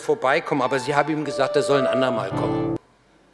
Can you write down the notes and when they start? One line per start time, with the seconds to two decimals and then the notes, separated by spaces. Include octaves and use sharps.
0.55 A5
1.24 D5
1.71 E5 D6 D#6
2.31 A1 C3 D4 A4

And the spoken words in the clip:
vorbeikommen, aber sie habe ihm gesagt, er soll ein andermal kommen.